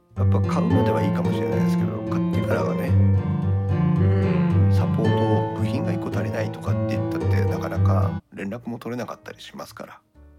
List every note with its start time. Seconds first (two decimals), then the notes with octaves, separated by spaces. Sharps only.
0.16 G2
0.44 F3
0.70 A2 A4
0.98 F3
1.24 A2 A#4
1.52 F3
1.79 A2
2.07 F3
2.33 A2 C5
2.51 A#4
2.60 F3
2.69 C5
2.87 G2 A#4
3.14 D3 F3
3.42 G2
3.69 D3 F3
3.96 G2
4.22 D3 F3
4.50 G2
4.76 D3 F3
5.04 A2 A4
5.31 E3
5.58 A2
5.84 E3
6.11 A2 A#4
6.39 E3
6.66 A2
6.93 E3
7.20 G2 A#4
7.47 E3
7.75 G2
8.02 E3